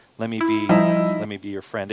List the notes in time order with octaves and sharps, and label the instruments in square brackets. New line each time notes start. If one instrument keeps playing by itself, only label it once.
[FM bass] E4
[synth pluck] F3 [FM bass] G3 [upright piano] D#4 E4